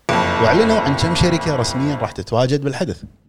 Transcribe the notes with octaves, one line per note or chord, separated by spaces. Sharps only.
F#1 F2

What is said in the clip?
وأعلنوا عن كم شركة رسميا راح تتواجد بالحدث.